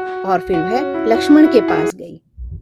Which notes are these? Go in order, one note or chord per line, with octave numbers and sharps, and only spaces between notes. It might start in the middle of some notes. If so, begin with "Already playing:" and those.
Already playing: F#4
F#4
C#4
E4
F#4
E4
G#4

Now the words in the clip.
और फिर वह लक्ष्मण के पास गई।